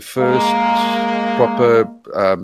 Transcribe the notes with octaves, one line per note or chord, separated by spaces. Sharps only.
G#3 A#3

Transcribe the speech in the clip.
first proper um,